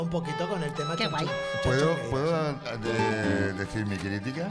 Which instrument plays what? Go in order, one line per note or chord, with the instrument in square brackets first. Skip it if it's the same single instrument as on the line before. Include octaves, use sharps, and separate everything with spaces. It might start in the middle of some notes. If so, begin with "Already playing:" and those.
[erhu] A4
E6
C#5
[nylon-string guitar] F4 A4 C#5 D5
A#3 G4 A5
E5
F#2 C#4 D4 F4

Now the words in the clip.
un poquito con el tema Qué guay. ¿Puedo, chachungueiras. ¿puedo eh, decir mi crítica?